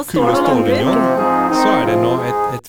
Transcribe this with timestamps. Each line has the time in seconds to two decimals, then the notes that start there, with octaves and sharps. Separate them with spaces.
0.17 G#2 G#3 F4 G#4
0.50 F2 F3 C4
0.83 C3 F3 C4
1.16 G#2 F3 C4 D#4 G#4
1.49 D#3 C4 D#4
1.81 C3 F3 G#3 C4 F4
2.15 G#2 G#3 D#4 G#4